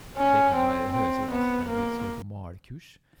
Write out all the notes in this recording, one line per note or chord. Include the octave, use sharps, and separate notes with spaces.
C#4
C4
C4
B3
A#3